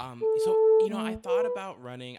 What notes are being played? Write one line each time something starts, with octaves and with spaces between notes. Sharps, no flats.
A4
A3
B4